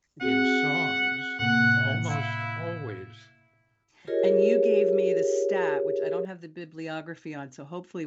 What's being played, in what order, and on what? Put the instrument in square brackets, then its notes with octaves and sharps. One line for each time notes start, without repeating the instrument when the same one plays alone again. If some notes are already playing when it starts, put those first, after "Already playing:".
[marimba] C4 F#4 G#4 [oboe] F#5
[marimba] A2 C3 A#3 [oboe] F#5
[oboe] E4 [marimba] F5
[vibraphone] F4 G4 G#4 A#4 C#5 D#5